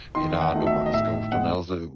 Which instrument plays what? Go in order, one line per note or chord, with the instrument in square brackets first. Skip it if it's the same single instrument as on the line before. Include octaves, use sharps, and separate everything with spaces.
[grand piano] D#3 [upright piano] C6
[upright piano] F#5
[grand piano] A3 D#4 F#4
[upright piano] E5
D#5
[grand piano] A2 [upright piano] E5
[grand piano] G#3 C4 [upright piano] F#5